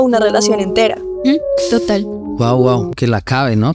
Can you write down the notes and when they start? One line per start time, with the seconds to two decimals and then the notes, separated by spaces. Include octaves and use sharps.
0.11 G#3
0.54 F#4
0.92 F#4
1.16 D5
1.40 C#5
1.59 F4
1.99 G#3
2.20 D4
2.42 G4
2.72 F3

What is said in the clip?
una relación entera. Total. Wow, wow, que la acabe, ¿no?